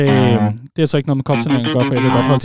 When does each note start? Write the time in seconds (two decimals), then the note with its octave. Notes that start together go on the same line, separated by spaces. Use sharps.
0.08 G#2
1.34 A#2
1.50 C#3
1.66 D#3
1.81 C#3
1.97 C3